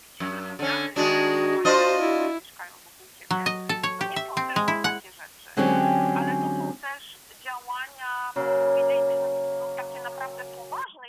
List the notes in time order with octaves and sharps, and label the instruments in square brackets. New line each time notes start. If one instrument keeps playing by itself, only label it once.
[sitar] F#2
D3 C#4
[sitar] D#3 G#3 D4 [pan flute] F#4
[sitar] D4 F4 D#5 [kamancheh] C5
[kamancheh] E4
[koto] F#3
D#5
A4
C#5
G4
E5
C4
G#3
E4
F#5
[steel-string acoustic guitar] D3 F#3 G#3 C4 C#4 G4
[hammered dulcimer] C#3 F#3 A#3